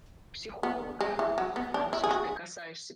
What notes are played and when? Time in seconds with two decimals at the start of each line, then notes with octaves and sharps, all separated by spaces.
0.63 B3
1.01 G#3
1.19 E3
1.38 F#3
1.56 B3
1.74 D4
1.93 E4
2.04 G#4
2.11 F#4